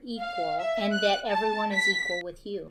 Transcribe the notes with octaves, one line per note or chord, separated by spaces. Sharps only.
F5
E5
F#6
A5
B6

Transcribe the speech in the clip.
equal and that everyone is equal with you.